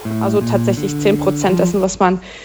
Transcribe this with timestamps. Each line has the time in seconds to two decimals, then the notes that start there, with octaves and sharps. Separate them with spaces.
0.05 A2
0.41 A#2
0.77 D3
1.49 F3